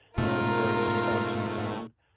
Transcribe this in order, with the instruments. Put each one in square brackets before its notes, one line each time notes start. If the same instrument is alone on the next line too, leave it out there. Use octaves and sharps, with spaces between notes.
[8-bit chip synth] G#2 A3 [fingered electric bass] B2 C#4 [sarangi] F4 [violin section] A#4